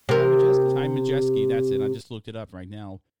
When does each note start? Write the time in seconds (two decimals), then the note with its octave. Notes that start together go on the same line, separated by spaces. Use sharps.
0.09 C3 A#4